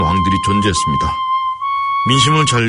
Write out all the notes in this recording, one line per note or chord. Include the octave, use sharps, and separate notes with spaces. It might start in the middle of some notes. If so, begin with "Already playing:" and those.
Already playing: C6
C6
C#6